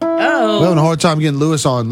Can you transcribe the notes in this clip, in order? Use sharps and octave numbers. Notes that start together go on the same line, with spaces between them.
E4